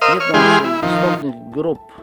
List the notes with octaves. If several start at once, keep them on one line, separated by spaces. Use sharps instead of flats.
A#4 C5 D#5 F5 D#6 E6
C#5 F6
E3 G#3 G4 G#4 C6 F6
E4
D#3 F3